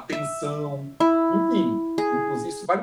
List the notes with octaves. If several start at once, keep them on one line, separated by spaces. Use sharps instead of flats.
E5
E4
G#4